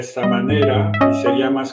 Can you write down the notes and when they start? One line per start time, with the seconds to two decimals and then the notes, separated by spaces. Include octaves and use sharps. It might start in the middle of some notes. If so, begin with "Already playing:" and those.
0.23 G3 D#5
0.49 G#2
0.62 E5
0.75 G#2
0.94 E5
1.01 C#4 D#5
1.26 C#4